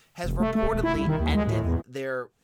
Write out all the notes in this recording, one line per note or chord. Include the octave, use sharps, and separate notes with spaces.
F1
A3
A3
E1
E4
C2
D#3
D#2
G#3
A2
E2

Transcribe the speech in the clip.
has reportedly ended their